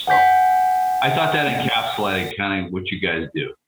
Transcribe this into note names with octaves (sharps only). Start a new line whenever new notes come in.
F#5 G#5 G6 B6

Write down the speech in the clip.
So I thought that encapsulated kind of what you guys do.